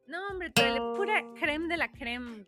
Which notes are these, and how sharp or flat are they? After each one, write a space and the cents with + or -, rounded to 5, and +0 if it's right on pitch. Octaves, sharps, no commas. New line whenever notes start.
A#3 +5